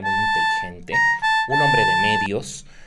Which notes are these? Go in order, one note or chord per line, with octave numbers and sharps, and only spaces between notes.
A5
A#5
A5
A5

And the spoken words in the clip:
muy inteligente. Un hombre de medios